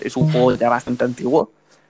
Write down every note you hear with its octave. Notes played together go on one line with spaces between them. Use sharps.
D#3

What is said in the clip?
Es un juego ya bastante antiguo